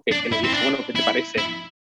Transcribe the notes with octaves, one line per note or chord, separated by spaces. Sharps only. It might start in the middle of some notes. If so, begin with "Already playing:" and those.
D4
E4
C4
D4
E4
E4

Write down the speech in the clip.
Que, que, le dije, bueno, ¿qué te parece?